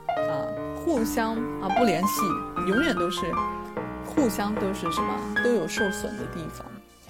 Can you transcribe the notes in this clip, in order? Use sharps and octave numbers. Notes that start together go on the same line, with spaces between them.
F5
D3 D#5
D3
G2
D3
G5
G2 F5
C6
D3 D6
D#6
F3 D#6
G6
F6
F3 D#6
C6
D6
G#3 C6
B1
B1
B1
D6
G#3 C6
G#3 G#6
G#3 G6
B2